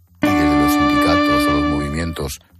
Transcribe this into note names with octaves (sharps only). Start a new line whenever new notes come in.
D4 F#4 D5